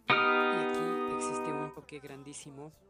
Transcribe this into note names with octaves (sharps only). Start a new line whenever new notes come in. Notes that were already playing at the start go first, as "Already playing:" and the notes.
B3 D#4 G4 D#6 F6